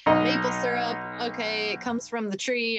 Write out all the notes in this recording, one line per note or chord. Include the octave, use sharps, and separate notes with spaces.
B1 D#4 D#5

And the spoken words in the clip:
Maple syrup, okay, it comes from the tree.